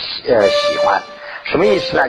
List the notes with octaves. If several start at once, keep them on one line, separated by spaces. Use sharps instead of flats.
D5
C5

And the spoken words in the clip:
呃喜欢。什么意思呢？